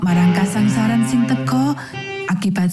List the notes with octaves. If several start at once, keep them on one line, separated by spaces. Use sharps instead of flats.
F3 G#4
C3
G4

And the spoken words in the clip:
marang kasangsaran sing teka akibat